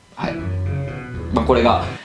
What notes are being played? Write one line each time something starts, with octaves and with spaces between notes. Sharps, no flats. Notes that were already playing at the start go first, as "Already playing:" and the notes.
E3
F#2
C#3
B2
E2
D2
E2
F2
B2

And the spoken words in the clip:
はい、まあ、これが